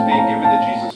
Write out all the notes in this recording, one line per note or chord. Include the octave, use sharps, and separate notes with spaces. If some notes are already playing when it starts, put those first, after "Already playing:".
Already playing: A#1 A2 A3 C4 F5 G5 A5
A#5
F5 A5
F5 A5